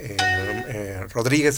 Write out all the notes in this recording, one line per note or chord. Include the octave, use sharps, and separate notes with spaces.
F#4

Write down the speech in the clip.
Rodríguez